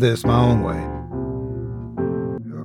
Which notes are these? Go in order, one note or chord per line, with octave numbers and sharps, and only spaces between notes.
D2 D3 G3
C2 C3 G3
F2 C3 A3 C4